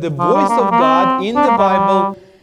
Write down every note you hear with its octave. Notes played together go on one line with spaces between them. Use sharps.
F3
G3
A#3
G3
A#3
C4
D4
A#3
G3
G3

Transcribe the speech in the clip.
the voice of God in the Bible